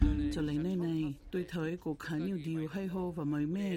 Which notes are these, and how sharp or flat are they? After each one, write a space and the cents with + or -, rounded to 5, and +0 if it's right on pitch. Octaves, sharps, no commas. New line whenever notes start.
D4 +15